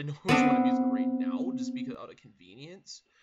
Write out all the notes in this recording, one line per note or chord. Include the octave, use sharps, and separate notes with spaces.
B3 C4 D4